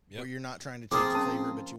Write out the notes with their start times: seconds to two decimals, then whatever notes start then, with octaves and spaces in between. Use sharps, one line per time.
0.91 F3 A#3 C4 F4 G#4 D6
1.15 C#4 A5